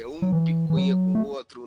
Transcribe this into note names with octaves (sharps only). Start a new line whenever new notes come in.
F#3
E3
E3
F#3
A3